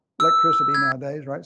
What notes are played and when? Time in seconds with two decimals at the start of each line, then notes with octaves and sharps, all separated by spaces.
0.20 E6
0.74 G#6